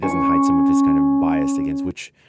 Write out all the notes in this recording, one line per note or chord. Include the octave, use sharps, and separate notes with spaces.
C#4 C#6